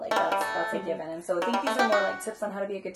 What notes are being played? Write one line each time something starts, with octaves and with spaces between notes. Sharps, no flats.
A3
G3
G3
A3
F#3
G3
A3
G4
F#4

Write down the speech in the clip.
Like that's that's a Mm-hmm. given. And so I think these are more like tips on how to be a good